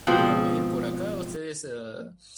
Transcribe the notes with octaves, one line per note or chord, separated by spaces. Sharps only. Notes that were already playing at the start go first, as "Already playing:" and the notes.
G#2 B2 F3 C4